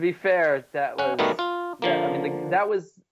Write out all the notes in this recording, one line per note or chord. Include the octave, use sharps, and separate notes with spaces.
C#4 F#5
D#3 G3 A3 B3 F#4 A#4
F4
D3 F3 A#3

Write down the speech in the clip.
be fair, that was that. I mean the, that was